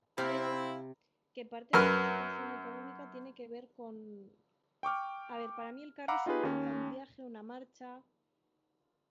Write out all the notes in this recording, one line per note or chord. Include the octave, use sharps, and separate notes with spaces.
C3 C4 E4 F5 B5 G6
F#2 A#4 B4 F6
G5 C#6 D6 F6
F5 F#5 A#5 B5 D6 E6
D#4 F4 G4 G#4 B4
D#2 C#4